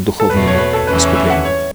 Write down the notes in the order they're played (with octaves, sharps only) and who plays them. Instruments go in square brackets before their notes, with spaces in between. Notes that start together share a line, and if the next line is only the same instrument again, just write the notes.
[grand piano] A4
[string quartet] E2 B2 A3 [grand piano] B4
[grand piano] C#5
B4
A4
[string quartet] E2 E3 A3 C#4 [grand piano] B4
[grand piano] C#5
E5
F#5
C#5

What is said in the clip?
духовному искуплению,